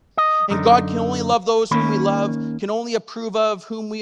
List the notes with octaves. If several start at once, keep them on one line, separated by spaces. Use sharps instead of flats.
D#5
F#2 D3 D#4
D#3 A#3 C#4 B5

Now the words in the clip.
And God can only love those whom we love, can only approve of whom we